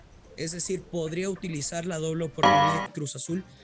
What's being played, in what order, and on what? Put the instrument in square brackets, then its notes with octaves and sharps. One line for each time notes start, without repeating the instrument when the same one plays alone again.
[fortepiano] G2 B5 [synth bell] F5